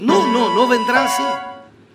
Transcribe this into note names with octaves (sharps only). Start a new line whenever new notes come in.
G3 A3 C#5 B5
C#5 F5 F#5